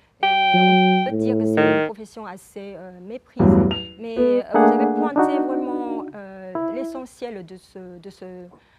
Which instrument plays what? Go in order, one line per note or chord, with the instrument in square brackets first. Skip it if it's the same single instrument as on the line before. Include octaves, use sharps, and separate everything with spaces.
[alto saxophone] G5
[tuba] F#3
A2
[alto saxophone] D#3
[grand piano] A1 E2 G2 F#3
F7
B3
[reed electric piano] A3 A#3 D4 G#4 F#5
D4 D#4 F#4
E4